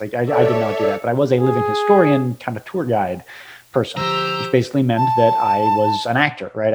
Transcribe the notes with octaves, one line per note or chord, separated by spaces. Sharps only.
A4 C#5 D5 E5
G#4
D3 F3 G4 C5 A#5 E6
A5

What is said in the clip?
Like I, I did not do that, but I was a living historian kind of tour guide person, which basically meant that I was an actor, right?